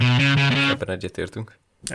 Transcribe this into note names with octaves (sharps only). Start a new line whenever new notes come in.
B2
C#3
C#3
B2
C#3